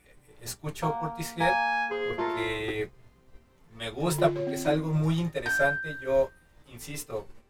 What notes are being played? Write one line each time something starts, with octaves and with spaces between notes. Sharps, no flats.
A#3 F#5
A#3 G#5
G#4 C5
A3 F4 A4 A#4
D3
F4
C#5
C4
D#4
G6